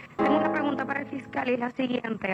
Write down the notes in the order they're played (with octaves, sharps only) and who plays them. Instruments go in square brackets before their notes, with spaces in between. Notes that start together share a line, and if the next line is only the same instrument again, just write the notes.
[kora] A2 E3 G#3 C4